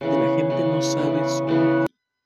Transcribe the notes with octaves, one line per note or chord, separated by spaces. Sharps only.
C#3 E3 B3
C#3 E3 B3
C#3 E3 B3
C#3 E3 B3